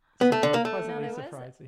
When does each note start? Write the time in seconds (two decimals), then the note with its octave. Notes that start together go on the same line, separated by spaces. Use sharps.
0.21 B3
0.32 A3
0.43 D3
0.54 A#3
0.65 A3